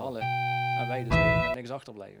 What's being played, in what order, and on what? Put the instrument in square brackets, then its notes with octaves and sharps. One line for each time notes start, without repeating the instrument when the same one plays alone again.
[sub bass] B2 [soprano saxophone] G5
[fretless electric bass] A1 D#2 E3 [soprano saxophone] B4 [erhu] E5